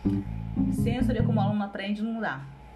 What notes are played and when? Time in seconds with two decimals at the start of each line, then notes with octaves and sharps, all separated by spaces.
0.04 A#1 G#2 G3 D4
0.25 A1
0.56 A1 G3 C4 C#4
0.78 E1 G#2 C#3 G#3
1.00 A#1 A#2 A3 B3
1.20 A#2 D#3 G3 A#3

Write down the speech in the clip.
Sem eu saber como o aluno aprende, não dá.